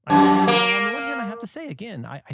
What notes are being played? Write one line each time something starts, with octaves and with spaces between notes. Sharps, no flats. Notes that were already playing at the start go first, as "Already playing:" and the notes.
F#2
A#3